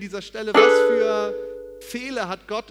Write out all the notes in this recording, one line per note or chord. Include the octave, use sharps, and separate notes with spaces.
D4 G#4 A4 B4